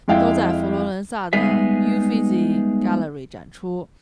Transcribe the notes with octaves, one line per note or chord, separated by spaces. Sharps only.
F2 G#3 E4 F5 G5
G3 G#3 B3 D#4 G#4 E5